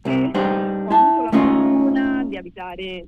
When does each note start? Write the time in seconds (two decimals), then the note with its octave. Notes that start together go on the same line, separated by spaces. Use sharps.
0.05 C2 C3
0.34 G3 D4 D#4 C5
0.91 E4 A5
1.32 A3 C#4 D#4 F4